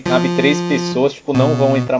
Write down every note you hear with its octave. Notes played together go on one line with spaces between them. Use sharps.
F3
B2